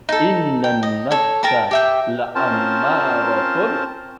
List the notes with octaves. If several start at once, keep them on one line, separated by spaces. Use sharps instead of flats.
D#4 A4
G5
D#5
A4 C#5
A#4 G5 A5 A#5
G4 E5 G5
C4 C#4 F4 A#4 C5 A5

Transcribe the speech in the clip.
Inna nafsa la'ammaratun